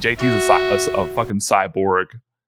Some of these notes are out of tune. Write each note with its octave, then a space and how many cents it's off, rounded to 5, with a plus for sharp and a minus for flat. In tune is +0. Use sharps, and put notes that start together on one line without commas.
F#4 +0 E5 -10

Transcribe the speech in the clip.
JT's a, a, a fucking cyborg,